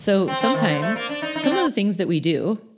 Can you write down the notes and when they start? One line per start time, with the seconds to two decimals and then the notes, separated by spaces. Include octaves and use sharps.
0.28 C4
0.41 C4
0.54 D#3
0.68 D3
0.82 A3
0.96 A#3
1.09 D4
1.22 D#4
1.36 D#4
1.43 D4
1.51 C4